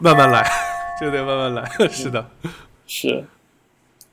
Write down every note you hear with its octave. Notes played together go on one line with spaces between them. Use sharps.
F5 G5 C#6 A6 B6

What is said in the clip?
慢慢来，就得慢慢来。是的，是。